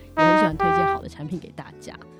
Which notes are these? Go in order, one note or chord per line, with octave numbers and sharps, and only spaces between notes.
D#4
G4